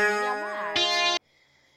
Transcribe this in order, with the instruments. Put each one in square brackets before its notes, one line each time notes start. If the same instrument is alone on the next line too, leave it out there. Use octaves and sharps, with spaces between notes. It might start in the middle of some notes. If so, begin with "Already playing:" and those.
Already playing: [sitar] G#3
[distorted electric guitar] F4